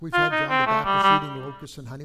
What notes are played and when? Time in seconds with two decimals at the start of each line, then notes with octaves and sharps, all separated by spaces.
0.14 F4
0.32 D#4
0.49 C4
0.67 A3
0.85 G3
1.03 G3